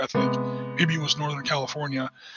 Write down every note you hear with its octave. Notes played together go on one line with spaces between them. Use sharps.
C3 G#3 B3